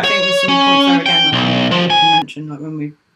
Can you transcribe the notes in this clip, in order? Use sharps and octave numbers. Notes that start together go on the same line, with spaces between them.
C#5
C#4
G5
B1
F3
G#5